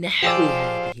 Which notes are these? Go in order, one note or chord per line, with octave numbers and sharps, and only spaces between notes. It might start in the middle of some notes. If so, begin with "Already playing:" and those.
F3 G4 G#4 C5 D5 F5 E6